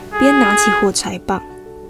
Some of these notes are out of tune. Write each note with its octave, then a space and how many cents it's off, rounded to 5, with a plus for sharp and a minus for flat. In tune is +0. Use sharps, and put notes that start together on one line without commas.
G#4 +0